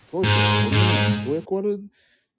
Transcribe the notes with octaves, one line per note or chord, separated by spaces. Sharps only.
G#2
G#2